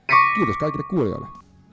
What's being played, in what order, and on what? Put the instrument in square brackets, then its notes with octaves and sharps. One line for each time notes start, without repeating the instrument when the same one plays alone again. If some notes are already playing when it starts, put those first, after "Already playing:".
[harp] C#6 D6 A#6 B6 C#7 D#7